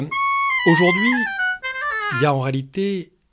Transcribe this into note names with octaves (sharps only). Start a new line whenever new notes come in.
C#6
C6
B5
A#5
B5
C6
B5
C6
G#5
A5
G5
F#5
C5
C5
D5
A4
G#4
F4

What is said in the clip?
Aujourd'hui, il y a en réalité